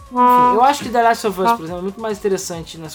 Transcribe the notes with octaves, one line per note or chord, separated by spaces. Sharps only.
B3
A#3